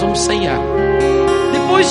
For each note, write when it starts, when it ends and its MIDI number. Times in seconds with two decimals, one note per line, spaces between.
0.71 1.53 67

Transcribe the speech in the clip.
vamos ceiar. Depois